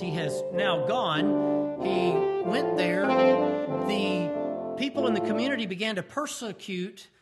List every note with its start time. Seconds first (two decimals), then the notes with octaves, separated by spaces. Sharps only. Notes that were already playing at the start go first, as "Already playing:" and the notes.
Already playing: D2 D3 G3
0.18 C5
0.50 F2 D3 A3 C5
1.14 D2 D3 G3 D4
1.77 D2 C3 A3 F4
2.09 G4
2.40 A2 F3 A3 F4
2.72 D4
3.04 G2 F3 A3 C4
3.36 D4
3.67 G2 F3 A3 C4
3.99 D4
4.31 F2 C3 A3
4.94 A2 A3 F4
5.26 D4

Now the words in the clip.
He has now gone. He went there. The people in the community began to persecute